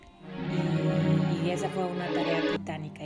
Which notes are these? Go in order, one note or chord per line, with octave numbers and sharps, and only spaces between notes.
D#3 F#3 C#4
D3 G#4
D4 D#4 G#4 B4 C#5 A5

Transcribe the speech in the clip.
Y, y esa fue una tarea titánica.